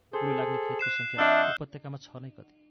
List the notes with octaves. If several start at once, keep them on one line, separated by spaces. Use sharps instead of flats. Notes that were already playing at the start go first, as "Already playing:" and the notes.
G#4 A4 C5
F#6 C7 E7
F2 D4 D#5 E5 F#5 E6 F6 G6